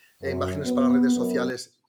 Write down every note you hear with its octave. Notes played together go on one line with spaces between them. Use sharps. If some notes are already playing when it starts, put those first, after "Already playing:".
F#2
B3
F#2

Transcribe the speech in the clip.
eh, imágenes para redes sociales.